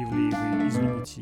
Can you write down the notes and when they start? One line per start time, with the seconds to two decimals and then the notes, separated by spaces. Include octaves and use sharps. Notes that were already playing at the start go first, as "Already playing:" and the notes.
Already playing: G#5
0.12 D4
0.32 D4 F5
0.52 A3
0.60 E5
0.74 B2
0.88 D5